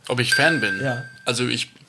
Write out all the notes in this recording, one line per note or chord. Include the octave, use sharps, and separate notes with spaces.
G6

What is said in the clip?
Ob ich Fan bin? Ja. Also ich